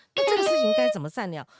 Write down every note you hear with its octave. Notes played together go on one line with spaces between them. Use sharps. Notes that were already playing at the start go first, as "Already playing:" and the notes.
C#5
G#4
G4
D#5